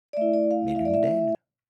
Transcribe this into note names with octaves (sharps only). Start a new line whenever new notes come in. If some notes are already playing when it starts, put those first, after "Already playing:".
D5
A3 E4 E5
D5
F5
F5
E5
D5
E5